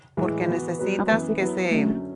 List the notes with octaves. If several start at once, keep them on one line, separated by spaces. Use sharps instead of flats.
A2 E3 G#3
E3 B3 F#4
F#3 B3 F#4 B4
F#2 E3 B3
F#3 B3 E4 B4
F#2 D3 F#3 C#4